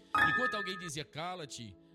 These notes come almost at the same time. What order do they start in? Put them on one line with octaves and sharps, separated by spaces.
D#6 G#6 A6